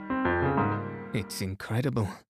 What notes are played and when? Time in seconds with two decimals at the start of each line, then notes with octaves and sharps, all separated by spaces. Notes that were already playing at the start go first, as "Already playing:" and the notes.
Already playing: D#3 G3
0.10 C4
0.25 F2
0.42 C#3 C4
0.57 G#2 G3 A#3
0.69 A#3